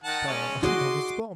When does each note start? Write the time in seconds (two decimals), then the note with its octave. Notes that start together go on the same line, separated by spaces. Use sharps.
0.04 D#3 F#5 A5
0.28 G#3 C#4
0.63 F#4 G#4 D#5 C6 D6